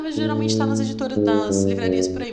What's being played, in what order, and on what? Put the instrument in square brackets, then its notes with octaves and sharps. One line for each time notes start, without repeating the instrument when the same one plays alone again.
[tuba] A2
G#2
G2
F#2